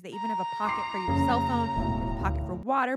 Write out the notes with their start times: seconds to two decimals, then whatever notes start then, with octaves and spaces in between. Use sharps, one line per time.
0.14 A#5
0.65 C6 D6 C7
1.08 F#1 F2 C#3
1.76 D#1 B1 A2
2.21 D2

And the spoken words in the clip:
They even have a pocket for your cell phone, they have a pocket for water